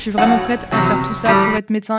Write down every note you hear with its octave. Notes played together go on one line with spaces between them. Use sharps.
A2 F#3 F#5
E2 C3 F#3
A2 G3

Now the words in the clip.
suis vraiment prête à faire tout ça pour être médecin?